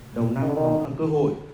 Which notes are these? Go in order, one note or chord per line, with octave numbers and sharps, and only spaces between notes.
D#3
D3
D#3